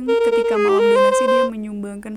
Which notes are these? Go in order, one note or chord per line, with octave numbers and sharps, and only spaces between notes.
A#4
A#4
A#4
A#4
G#4
G4
A#4
C5
C5
C5